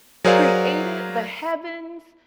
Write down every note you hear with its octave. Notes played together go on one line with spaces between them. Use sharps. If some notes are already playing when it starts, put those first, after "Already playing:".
F#3 G#4 A#4 C5 D5 F5